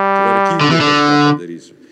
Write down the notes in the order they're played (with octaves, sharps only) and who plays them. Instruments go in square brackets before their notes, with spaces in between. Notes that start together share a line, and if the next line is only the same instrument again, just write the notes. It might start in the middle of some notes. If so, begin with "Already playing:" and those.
Already playing: [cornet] G3
[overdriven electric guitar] D3
E3
D3